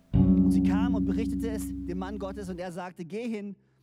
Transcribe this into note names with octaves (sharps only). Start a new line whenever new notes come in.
C2 F#2